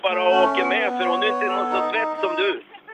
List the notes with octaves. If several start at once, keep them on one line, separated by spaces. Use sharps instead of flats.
A3
C#4
B3
B3
C#5
B3
A4
D#4
D#4
D#4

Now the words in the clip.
bara och åker med, för hon är inte någon så svett som du.